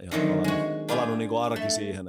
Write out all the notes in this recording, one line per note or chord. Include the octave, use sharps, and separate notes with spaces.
D3 D#3 F#3 C4
G#3 F#4
D4 F4 G4 G#4 G5
A3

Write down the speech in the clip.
ihan palannut, palannut niin kuin arki siihen,